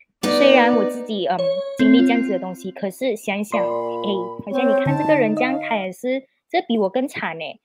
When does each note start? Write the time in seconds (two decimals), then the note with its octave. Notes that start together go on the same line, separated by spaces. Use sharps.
0.23 B3 D#4 D5
1.39 C#5
1.79 C4
1.99 F4
3.52 A#2 D5 B5 C6
4.51 C4 C#5
4.86 D3 D#4 A5
5.37 D#5 F5